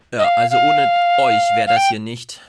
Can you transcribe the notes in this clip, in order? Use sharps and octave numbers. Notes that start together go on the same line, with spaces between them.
D#5
F5
F5
F5
G5